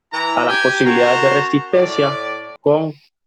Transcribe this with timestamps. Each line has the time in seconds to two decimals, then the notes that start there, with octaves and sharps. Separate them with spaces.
0.13 E3 E4 B4 A#5
0.48 G4 G5 G#5
0.85 C#4 F#4 A#4 C5 A5 A#5
1.73 A2 D5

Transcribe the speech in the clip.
a las posibilidades de resistencia, con